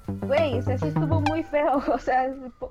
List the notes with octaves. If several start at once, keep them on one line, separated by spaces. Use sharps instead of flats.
G2
G2
G2 E5
G2
G2
D#3
D#3
G2
G5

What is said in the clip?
güey, o sea, sí estuvo muy feo, o sea,